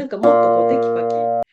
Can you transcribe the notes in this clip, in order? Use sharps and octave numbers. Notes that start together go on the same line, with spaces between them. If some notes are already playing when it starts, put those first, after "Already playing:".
A#2